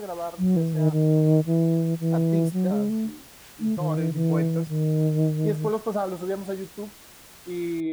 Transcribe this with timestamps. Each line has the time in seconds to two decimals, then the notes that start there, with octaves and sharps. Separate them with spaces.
0.38 F#3
0.57 E3
0.74 D#3
0.92 D#3
1.46 E3
2.00 E3
2.53 F#3
2.71 G#3
2.90 A3
3.61 A3
3.79 D#3
3.98 E3
4.14 E3
4.68 D#3